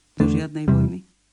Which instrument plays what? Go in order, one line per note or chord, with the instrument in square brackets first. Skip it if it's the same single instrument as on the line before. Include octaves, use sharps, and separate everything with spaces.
[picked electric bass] E2 D3 A3 D4
E2 C3 G3